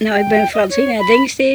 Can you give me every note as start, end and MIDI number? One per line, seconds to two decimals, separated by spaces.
0.15 0.48 79
0.54 0.66 75
0.70 0.91 73
0.99 1.23 83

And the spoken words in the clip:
Nou, ik ben Francina Dingstee.